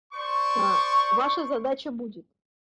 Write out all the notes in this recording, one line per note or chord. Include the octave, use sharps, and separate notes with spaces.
C5 D5 C#6